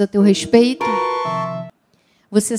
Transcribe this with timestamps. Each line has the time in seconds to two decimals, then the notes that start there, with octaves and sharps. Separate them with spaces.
0.20 D#4 E4 A#4
0.81 F4 F#4 A#4 B4 A5 C6 C#6
1.25 C3 D#3 F3 E5